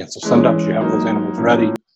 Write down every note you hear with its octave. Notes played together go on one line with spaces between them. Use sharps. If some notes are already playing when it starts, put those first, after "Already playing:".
E3 G#3 C#4
F#3 A#3 D#4
A2 F3 A#3 C#4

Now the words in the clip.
And so sometimes you have those animals ready